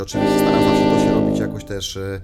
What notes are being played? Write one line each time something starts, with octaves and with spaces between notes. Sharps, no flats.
G#1 D4 G4